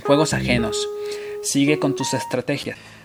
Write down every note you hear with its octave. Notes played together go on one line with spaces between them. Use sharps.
G#4
C2
G#4
F#4
A#5